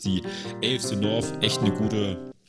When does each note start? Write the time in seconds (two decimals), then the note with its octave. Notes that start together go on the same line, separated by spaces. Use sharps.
0.05 A#2
0.25 G3
0.44 A#2
0.64 G3
0.84 C3
1.03 D#3
1.23 D#3
1.43 C3
1.51 C4
1.62 F#3 D4
1.82 C3
2.01 C3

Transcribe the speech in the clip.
die AFC North echt eine gute